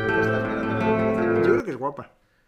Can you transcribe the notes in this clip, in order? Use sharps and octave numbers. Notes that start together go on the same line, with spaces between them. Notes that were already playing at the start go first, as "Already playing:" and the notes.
Already playing: A2 G4 G5
A3
C4
A2
A3
A3
G3
A#2
A#2